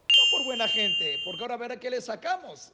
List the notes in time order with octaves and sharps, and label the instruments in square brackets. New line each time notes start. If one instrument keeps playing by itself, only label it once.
[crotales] F7 G7